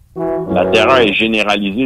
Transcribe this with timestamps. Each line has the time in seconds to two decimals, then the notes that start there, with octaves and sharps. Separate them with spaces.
0.17 E3 F#4
0.47 F#2 E3 C#4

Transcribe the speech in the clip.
la terreur est généralisée.